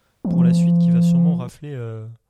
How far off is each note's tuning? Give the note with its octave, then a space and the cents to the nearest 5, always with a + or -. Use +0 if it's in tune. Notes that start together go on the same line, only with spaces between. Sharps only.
F3 -30